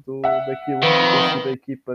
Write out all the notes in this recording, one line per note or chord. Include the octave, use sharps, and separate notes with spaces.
E5 F#5
F2 D#3 B4